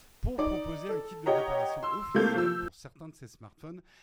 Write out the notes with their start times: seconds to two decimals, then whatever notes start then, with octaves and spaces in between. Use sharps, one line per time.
0.38 D#4 D5
0.89 A4
1.26 G4 C#5 D#5 F#5 A#5
1.83 C6 E6
2.14 C3 A3 A#3 A4 F5 G6
2.36 F3 E6